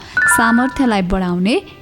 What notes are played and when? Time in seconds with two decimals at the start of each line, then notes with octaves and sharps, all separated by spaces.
0.17 F#6
0.22 A6
0.26 F6
0.31 B5